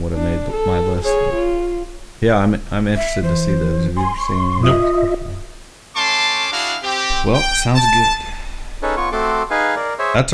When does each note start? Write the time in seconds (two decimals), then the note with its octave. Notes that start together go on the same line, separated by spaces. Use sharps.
0.14 D4
0.53 A4
1.03 G#4 C#5
1.34 F4
2.96 E5
3.23 E3 C5
3.97 G#5 C6
4.18 C#6
4.63 F4 D#5 E5 D#6
5.95 A3 C#4 A5 C6 D6
6.52 D4 E4 F#4 G#4 F5
6.83 C4 G4
7.34 G5
7.75 A5
8.82 C#4 D#4 G#4 A4 B4 C#5
8.97 B3 F4 C#5 C#6
9.12 A3 C4 F#4 A4 C6 D6
9.51 D#4 G#4 B4 F5 G#5
9.76 A#4 D5
9.99 G#4 C5 C#5 E5